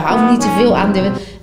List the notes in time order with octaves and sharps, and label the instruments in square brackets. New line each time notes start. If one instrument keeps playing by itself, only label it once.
[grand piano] F#3 A#3 D#4 G4 [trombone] B3
[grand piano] G#2 D#3 G3 [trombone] C#4
[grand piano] F#2 D#3 G#3 [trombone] C4
[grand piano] B2 G3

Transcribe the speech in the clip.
Hou niet te veel aan de...